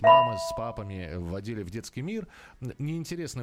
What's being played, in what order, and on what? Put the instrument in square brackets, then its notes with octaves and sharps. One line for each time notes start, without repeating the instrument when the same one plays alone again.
[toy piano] E5 B5